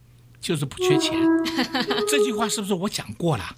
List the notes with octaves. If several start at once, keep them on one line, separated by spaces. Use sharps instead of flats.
F#4
E4
D#4
E4
G#4
G#4